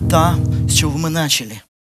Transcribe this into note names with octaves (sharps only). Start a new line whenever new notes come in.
E2 G#2 B2 D#3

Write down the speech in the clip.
та, с чего мы начали.